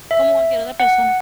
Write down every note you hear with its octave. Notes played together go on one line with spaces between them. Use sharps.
E5
F#5